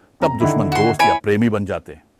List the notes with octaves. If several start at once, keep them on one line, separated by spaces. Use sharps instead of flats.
F2 A#5
D3 D#3 E4
F#4 C6
E4 C#5 G#5 B5 D7